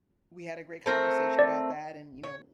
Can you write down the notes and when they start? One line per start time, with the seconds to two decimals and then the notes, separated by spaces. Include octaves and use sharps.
0.86 A3 C4 A#4
1.39 D5
2.23 C#5